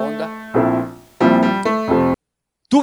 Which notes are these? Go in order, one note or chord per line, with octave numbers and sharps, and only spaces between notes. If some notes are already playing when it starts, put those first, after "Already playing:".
Already playing: A3
A#1 A#2 F3 C4 E4
A#1 A#2 F3 G3 C4 E4
G3
A3
F2 C3 F3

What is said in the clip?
onda Tú